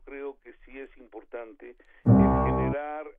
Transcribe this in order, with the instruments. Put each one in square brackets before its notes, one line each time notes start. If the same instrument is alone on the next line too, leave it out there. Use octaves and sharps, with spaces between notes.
[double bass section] C2